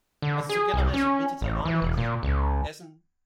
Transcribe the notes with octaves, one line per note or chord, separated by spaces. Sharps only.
D3
G#4
C2
C#4
A1
E3
E1
A#2
C#2